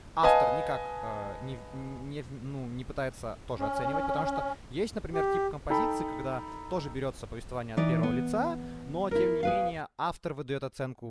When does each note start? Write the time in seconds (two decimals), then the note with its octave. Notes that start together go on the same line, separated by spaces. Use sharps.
0.23 B4 D#5 F5 G#5 A5
3.58 C#4
5.14 G4
5.70 D#4 A4 G5 B5
7.77 E3 D#4 D5
8.03 B3
9.11 E4 A#4
9.43 G#4 B4 F5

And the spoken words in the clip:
Автор никак э, не, не, ну, не пытается тоже оценивать, потому что есть, например, тип композиции, когда тоже берется повествование от первого лица, но, тем не менее, автор выдает оценку